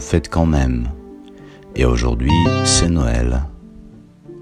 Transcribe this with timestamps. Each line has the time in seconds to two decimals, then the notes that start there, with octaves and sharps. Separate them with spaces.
2.30 G2 A#5
2.46 C3 G4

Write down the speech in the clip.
fête quand même. Et aujourd'hui, c'est Noël.